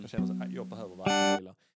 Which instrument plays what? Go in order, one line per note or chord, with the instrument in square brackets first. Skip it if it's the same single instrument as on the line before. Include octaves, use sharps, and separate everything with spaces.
[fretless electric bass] F#3 B3
[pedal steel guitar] G3 D4 [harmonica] F#5